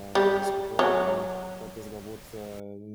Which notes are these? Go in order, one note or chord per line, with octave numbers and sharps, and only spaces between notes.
G3
F#3